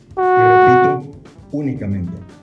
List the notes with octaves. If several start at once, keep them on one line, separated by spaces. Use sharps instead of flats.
F#4